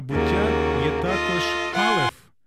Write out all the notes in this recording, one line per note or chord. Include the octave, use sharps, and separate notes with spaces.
D#2 C#3 A#3 F#4
F4 A4 D#5
F4 F#5 G#5 C6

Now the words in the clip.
буття є також Алеф,